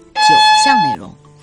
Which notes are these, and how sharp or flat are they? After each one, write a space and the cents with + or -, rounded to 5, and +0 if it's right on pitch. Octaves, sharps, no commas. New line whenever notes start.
A5 -40